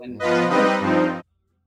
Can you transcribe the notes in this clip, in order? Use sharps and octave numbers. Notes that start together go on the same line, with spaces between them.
F3 B3 F4 B4 D#5
G3 C4 D#4 B4 D#5
G2 F3 C4 D#4